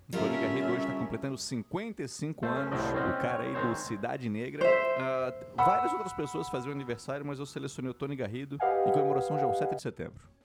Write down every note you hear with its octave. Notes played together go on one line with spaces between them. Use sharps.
D3 G3 C#4 F4 A#4 E5
A3 C5
C#4
C2 A2 C5 D5 D#5
C4 C#4 D#5 F#5
C#5
D#3 G#3 C4 C5 C#5
C5 E5
F#5 B5 E6
G4 B4 D#5 F5 F#5 G#5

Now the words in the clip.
Tony Garrido hoje está completando 55 anos. O cara aí do Cidade Negra. Ah, várias outras pessoas faziam aniversário, mas eu selecionei o Tony Garrido em comemoração já ao 7 de setembro.